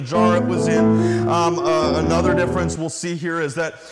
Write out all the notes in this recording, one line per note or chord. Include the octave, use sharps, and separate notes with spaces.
A2 A3
B3
E3 A3
A2
F4
F4
F4
F4
E2 C4
E2
B2 D4
E2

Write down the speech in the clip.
jar it was in. Um, uh, another difference we'll see here is that